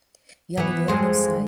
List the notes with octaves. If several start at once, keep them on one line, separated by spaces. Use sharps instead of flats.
E3 B3
F2 G#3 C5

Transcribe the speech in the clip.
E a mulher não sai.